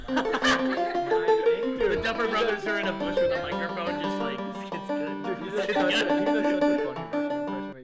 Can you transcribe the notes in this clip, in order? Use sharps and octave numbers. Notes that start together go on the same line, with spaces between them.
C4
A4
C4
C4
F4
F4
A4
A4
A#4
C4
A#4
E4
E4
G4
G4
E4
G3
D4
C5
F4
G3
G3
D4
G3
A#3
G3
G3
G3
D4
G3
A#3
G3
D5
D4
D4
D4
D4
D4
D4
A4
E3
D4
D4
G3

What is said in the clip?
my take my thing? Dude, the Duffer Brothers are in a bush with a Definitely microphone, happened. just like this kid's good. Dude, he This does, kid's such a, he does such a funny Russian impression when